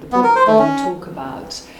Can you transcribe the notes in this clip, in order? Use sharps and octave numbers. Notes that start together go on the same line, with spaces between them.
B3
A#4
C5
A3
C#4